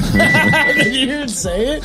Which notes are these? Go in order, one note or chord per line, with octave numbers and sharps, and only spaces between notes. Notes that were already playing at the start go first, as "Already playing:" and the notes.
B6